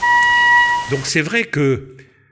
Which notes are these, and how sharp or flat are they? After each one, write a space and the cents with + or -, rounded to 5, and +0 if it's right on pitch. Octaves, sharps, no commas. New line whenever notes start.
B5 -40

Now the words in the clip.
Donc c'est vrai que